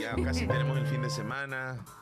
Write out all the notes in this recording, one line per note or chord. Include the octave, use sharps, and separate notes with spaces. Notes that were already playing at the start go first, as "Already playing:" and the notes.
Already playing: B4
E2
D3 C5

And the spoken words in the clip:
ya casi tenemos el fin de semana.